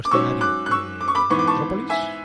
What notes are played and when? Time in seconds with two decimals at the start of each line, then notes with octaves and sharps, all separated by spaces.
0.05 D6
0.11 G#2 F#3 C#4 C#6 E6
0.41 D6 F#6
0.66 F#6
0.71 C#6 E6
1.01 D6
1.08 C#6
1.15 B5 D6
1.30 G#2 E3 B3 C#6
1.39 D6
1.47 A5 C#6
1.89 E5 G#5